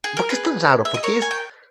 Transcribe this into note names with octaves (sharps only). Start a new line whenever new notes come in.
G#4
A#4
G#4 B4
E5
D#5
A#4 C#5
G#5
G5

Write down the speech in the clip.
por qué es tan raro, por qué es